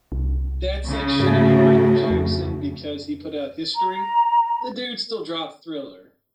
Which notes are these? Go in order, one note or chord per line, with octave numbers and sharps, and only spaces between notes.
C2
C#3
G#2 A3 F#4
F2
A#5